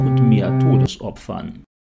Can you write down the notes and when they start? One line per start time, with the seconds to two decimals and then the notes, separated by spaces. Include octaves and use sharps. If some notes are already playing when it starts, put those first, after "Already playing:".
Already playing: C3
0.43 C3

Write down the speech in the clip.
und mehr Todesopfern.